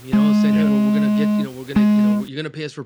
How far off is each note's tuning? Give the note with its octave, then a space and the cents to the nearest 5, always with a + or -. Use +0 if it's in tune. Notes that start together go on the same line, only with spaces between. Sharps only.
G#3 +20
G#3 +15